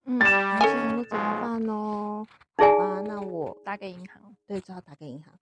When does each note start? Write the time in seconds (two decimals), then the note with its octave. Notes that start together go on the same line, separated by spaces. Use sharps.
0.21 G3 A6 E7
0.61 D#2 C#4 A4 A#4 G#5
1.11 B1 F3 G#3
2.59 D#4 E4 G#4 D5 G#5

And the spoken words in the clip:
嗯，然后心想说怎么办呢？好吧，那我打给银行。对只好打给银行。